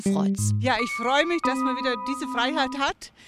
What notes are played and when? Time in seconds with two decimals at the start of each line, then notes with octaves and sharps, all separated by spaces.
0.06 G3
0.38 G#2
0.79 D6 C#7
1.44 C4 B5 D#6